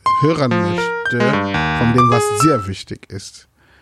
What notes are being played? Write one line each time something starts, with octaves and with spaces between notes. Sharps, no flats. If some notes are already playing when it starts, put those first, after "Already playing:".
C6
F3
A#4
G6
G#3
G2
D#2
D6
G#4
E6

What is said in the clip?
hören möchte von dem, was sehr wichtig ist.